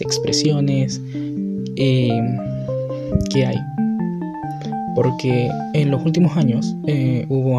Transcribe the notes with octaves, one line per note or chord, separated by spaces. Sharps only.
C3 A4
A#4
D4 A4
G3
C3
C3
D4
G3
C3
C3 C5
D4
F5
G3
D#5
C3
C3 C5
D4 C5
G3 D#5
C3 A5
D3 G5
A3 G5
F3 A5
D#4 A5
A5
D3 G5
A3
G5
F3
A5
D#4
D3 G5
A3 F5
G5
F3
G5
D#4
D3
A3
F3
D#4
D#3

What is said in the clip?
expresiones eh, que hay. Porque en los últimos años eh, hubo